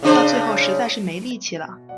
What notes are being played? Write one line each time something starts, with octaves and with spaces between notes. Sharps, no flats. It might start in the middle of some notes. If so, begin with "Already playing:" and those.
C#3 D4 C5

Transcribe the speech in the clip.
到最后实在是没力气了，